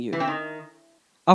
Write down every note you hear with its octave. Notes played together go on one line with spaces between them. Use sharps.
E3
C4
D#3